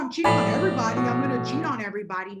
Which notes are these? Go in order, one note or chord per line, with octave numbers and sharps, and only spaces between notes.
A#1 A2 D5 G#5 B5
B2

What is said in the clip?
I'm cheating on everybody I'm gonna cheat on everybody